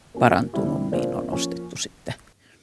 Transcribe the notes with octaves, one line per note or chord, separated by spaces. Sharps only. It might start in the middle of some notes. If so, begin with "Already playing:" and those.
A#3 C#4 F#4
D3 G3 C4 E4 G4
A#3 D4 F4 G#4 C5
F3 A#3 C#4